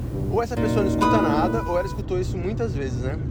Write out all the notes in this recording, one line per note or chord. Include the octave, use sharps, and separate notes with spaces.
G2
F#2 A#2 D#4
A2 B4 B5 D#6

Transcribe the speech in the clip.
ou essa pessoa não escuta nada, ou ela escutou isso muitas vezes, né?